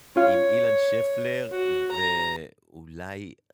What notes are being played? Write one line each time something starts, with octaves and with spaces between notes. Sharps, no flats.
C#4 F4 C#5 F5
F#4
A#5